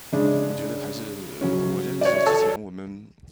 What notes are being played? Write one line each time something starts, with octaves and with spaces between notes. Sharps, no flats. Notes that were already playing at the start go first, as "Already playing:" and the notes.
C#3 G#3 D4
C#3 F#3 C#4
D5
C#5
A4